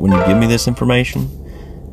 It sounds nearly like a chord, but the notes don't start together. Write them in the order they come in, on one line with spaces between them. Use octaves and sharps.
A5 C5 D6 A#4 E5